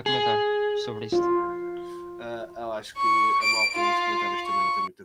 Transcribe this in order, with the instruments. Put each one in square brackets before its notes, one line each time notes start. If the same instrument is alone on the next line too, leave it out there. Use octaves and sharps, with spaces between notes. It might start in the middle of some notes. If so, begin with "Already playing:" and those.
[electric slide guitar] G#4
[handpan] F4
[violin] C#6
D7
F4
C#6